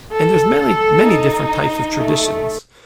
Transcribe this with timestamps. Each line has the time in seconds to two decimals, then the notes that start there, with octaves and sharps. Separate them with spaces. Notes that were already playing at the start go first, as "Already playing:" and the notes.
0.11 A4
0.58 A4
1.05 D#4
1.98 A3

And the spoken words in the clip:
and there's many, many different types of traditions